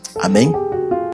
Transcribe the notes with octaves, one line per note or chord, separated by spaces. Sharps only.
A4
G#4
G#4
G4
F#4
F4